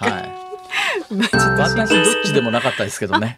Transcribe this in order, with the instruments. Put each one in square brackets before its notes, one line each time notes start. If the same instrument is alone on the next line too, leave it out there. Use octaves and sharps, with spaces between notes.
[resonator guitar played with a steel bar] F#4
[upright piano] C2 [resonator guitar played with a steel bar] F3 A4 [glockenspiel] G6
[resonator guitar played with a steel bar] D#4 G#4 A4 [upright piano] B4 A6 [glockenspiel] E7 F#7 G7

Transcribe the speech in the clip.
はい。まあちょっと私どっちでもなかったですけどね。